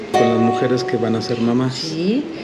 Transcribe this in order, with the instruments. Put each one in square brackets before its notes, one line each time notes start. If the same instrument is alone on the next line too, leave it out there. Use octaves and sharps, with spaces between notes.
[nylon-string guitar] F#4 D5 D#5 F#5